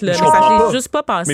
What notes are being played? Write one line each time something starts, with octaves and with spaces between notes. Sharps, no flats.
D#4